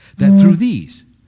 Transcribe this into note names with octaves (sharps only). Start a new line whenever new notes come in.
G3